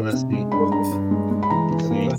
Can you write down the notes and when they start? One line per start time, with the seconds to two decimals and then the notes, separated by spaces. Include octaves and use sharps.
0.13 C3
0.32 G#3
0.52 G2 B5
0.72 G2 A#5
0.91 G2
1.11 G#3
1.31 G#3
1.43 B5
1.50 E3 A#5
1.71 E3
1.91 A#3